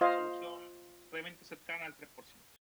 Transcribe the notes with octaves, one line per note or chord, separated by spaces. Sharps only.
F4 C5 D#5 F5